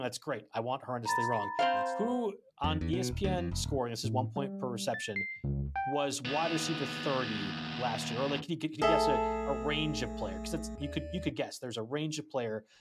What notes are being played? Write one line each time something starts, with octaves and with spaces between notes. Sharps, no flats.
A#5 B5 A6
C4 C5 F5
F2
E2
B2
D#1
D2
F2
F1
D1
A2
G3
A6
C7
C#2
G5
D#2 B3
A#1 A3 G#4 A4 E5
D#2 D5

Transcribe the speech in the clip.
That's great. I want horrendously Let's wrong. Who on ESPN scoring, this is one point per reception, was wide receiver 30 last year? Or like, can you, can you guess a, a range of player? Because you could you could guess there's a range of player